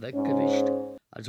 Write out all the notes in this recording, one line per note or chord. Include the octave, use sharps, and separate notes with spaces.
G#2 C#4